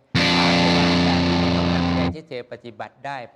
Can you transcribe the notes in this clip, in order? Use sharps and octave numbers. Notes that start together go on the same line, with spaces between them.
F2 D4